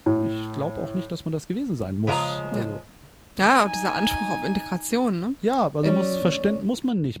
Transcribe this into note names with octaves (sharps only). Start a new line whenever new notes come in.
A2
C#3 F3 G#3 D#5 A#5
D#4 G#5
C#4 D5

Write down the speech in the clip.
ich glaube auch nicht, dass man das gewesen sein muss. Also Ja, auch dieser Anspruch auf Integration, ne? ja, also In- muss verständ, muss man nicht.